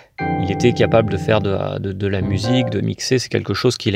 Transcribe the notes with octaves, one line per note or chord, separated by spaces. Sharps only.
F2 D3 E3 G4 G5 C7
C#2 G#2 C3
C4 F4 C5 D5 F#5